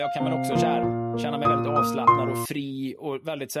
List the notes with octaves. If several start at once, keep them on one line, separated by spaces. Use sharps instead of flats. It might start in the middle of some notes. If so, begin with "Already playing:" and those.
Already playing: F5
C3
F3 A#3
A#2
A#3
A#2 D#6
A#3 D#6
A#2 C6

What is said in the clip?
Jag kan väl också så här, känna mig väldigt avslappnad och fri och väldigt så